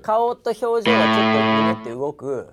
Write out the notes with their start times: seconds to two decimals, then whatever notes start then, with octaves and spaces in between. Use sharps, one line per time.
0.87 A2